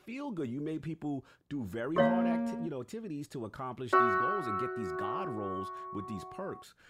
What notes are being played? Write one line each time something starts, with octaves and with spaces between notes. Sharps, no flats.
A#3 G4 C#5 F5
F#4 E5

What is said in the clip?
feel good. You made people do very hard acti- you know, activities to accomplish these goals and get these god rolls with these perks.